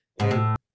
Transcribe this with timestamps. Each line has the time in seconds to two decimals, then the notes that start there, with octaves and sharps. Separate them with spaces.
0.20 G#2
0.31 A2